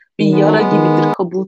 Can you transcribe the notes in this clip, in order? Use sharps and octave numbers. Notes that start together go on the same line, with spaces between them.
D#3
G#3 B3
F#3 A3
G#3 B3
D#3